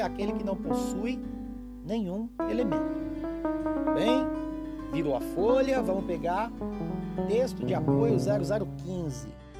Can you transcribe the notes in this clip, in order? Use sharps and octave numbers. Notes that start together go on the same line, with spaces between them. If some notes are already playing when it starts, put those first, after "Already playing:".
Already playing: B3
G#3
A3
C#4
B3
E4
D#4
C#4
D#4
E4
D#4
D#4
C#4
D#4
D#4
C#4
E4
B3
C#4
A3
G#3
E3
F#3
F#3
B2
C#3
D#3
C#3
B2
C#3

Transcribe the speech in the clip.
aquele que não possui nenhum elemento. Tudo bem? Virou a folha, vamos pegar texto de apoio 0015.